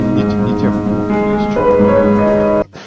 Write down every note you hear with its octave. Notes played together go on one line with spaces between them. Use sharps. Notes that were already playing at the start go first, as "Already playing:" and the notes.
Already playing: G#2 D#4
G#2
G#2
G#2
G#2
G#3
G#3
G#2 B4
G#2
C#5
G#2
D#5
D#4